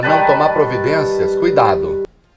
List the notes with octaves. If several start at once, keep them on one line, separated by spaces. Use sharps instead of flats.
D#3 G3 B4 A5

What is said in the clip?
não tomar providências, cuidado,